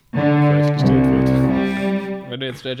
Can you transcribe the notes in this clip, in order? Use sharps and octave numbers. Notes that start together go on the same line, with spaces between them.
D3
C2
G3